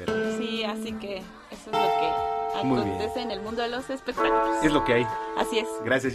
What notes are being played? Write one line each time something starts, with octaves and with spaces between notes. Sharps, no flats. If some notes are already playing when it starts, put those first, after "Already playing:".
A3
A4 F5 G5 A#5
E4 A4 B4 C#5